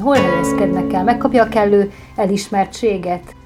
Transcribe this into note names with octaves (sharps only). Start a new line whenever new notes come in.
D2 C#4 B4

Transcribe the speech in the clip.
Hol helyezkednek el? Megkapja a kellő elismertséget?